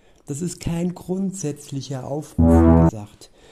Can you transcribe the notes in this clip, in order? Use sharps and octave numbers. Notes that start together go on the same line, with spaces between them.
E2